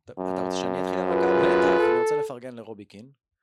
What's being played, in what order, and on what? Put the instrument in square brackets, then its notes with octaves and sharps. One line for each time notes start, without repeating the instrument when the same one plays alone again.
[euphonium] F#2
[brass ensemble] F4 G#4 B4
[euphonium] A4